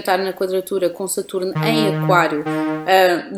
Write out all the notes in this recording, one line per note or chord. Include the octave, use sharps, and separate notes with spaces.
D#3
D#3